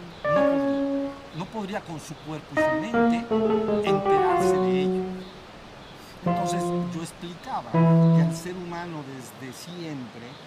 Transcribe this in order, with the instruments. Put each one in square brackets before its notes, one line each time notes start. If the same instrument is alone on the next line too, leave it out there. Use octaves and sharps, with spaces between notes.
[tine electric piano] D5
C#4 C#5
D#4 D#5
A#3 A#4
A3 A4
G#4
A3 A4
G#3 G#4
G3 G4
G4
F#4
F4
F#3 F#4
F3 F4
E3 E4